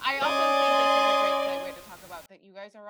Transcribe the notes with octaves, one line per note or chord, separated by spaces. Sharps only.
C#4 D5 D#5 G#5 C6